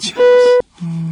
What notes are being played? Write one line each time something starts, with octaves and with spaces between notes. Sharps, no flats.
B4